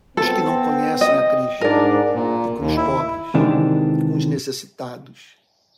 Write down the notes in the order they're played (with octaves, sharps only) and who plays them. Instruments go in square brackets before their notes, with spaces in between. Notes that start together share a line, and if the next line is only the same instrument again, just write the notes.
[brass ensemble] B3 C4 [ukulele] A4
[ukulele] D#5
[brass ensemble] G#2 D4 [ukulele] A#4 D5
[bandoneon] A#2
D#2
E4
[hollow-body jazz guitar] C3 D#3 E3 G#3 D4